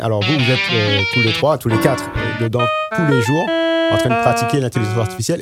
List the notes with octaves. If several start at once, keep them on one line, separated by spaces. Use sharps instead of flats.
F#3
C3
G3
F3
C#4
A#4
A#4
E3
F#2 E3 D4 C#6
A#2 D4 D#4
D#5
A3
A#4
A5
E4
A#3
F#3